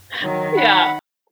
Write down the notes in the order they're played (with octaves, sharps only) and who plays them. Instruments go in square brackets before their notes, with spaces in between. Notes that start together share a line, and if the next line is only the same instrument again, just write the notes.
[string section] D#3 [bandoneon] F#3
[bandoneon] F#5 B5